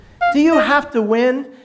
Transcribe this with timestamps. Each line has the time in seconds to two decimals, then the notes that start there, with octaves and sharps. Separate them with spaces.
0.21 F5
0.53 D#5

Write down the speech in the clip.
Do you have to win?